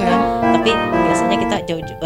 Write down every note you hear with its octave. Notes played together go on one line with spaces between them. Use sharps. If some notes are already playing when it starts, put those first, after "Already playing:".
Already playing: A#3
C#4 C#5
A#2
A#2 E4 E5
D5
G3 D#4 D#5
F3 E4 E5
A#3